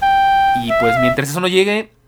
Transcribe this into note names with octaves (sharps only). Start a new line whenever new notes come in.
G5
E5
F5
E5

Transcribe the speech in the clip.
Y pues mientras eso no llegue,